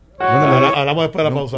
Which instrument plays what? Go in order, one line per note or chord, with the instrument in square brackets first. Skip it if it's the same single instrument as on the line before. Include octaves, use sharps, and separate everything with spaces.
[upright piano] F#4 [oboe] C#5
[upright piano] E4